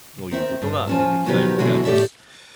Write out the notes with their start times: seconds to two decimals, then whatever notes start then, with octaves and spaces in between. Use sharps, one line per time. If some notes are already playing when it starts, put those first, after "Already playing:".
0.31 D#3 C4 E5
0.62 G2
0.87 F3 C#4 A5
1.26 B2 D#3 F3 F#3 G4 B4
1.58 B2 D3 E3 F#3 G#3 F#4
1.85 A2 G4 A4 D5 E5